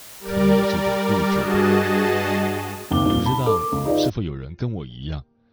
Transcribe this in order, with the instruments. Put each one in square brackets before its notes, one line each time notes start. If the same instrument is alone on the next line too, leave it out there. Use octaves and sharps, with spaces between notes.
[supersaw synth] G3 A#4 D5
G2 F#4 G#4 D#5 A5
[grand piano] F#1 D#2 C4 D6 G7
D#1 A#2 G7
A5 B5
A4 D6
C#2
D#4 F4 G#4 B4 D5